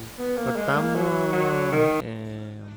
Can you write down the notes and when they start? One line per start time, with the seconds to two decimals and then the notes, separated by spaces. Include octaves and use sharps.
0.19 B3
0.37 A#3
0.56 G#3
0.75 A#3
0.96 F#3
1.33 F#3
1.72 D#3